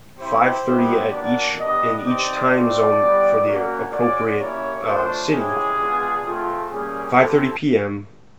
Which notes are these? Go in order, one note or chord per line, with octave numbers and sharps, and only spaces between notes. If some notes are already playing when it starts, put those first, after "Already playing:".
C4 E4 G4 C5
G3 B3 E4 G4
A#3 D4 F#4 D5
B3 D4 G4 D#5
C4 D#4 G4 D5
A3 C4 F4 D5
G3 B3 E4 G4
A#3 C#4 F#4
G#3 C#4 F#4 D5
A#3 C#4 E4 G4 C#5
A3 D4 F4 C5
G#3 C#4 E4 G4 G#4
G#3 B3 D4 F4
A3 C4 F4
G3 A#3 C#4 G#4
C4 E4 G4 A4